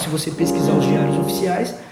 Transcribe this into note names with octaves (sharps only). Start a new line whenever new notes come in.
C#2 G3 C#4 F4 G#4 A#4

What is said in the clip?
Se você pesquisar os diários oficiais,